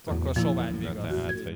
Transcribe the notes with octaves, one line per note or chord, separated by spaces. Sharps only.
E2 A2 F#3
E2 A#2 F3 E4
A1 F#2 A2
F#4
G#6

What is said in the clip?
tök Akkor sovány lenne, vigasz, tehát, így hogy.